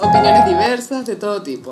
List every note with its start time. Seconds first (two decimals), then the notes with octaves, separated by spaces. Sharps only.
0.03 F2 C3 G#3 C4 G#5
0.15 F5
0.25 E5 G#5